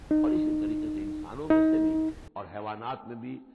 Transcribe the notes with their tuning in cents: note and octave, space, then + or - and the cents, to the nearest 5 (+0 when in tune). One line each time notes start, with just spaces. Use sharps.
D#4 -25
D#4 +25